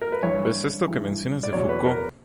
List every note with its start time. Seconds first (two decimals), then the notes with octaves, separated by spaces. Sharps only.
0.01 A#4
0.12 B4
0.23 G2 E3 C#5
0.88 G2 E3
1.43 D5
1.53 E2 B2 F#3 C#5
1.69 B4
1.86 A#4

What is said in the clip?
Pues esto que mencionas de Foucault,